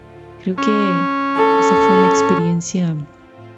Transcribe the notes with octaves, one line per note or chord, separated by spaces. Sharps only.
C#4
A4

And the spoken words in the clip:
Creo que esa fue una experiencia